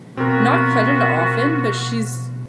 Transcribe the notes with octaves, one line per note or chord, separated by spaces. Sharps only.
B2 B3 C4 F4 F#4 A#4